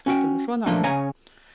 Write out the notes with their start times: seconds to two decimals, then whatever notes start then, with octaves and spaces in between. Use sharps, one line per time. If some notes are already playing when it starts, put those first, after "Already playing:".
0.06 C#4 F#4 G5
0.66 F3 A3 A#3 D4 D#4
0.83 C#3 C#4 C#5 G#5 A#5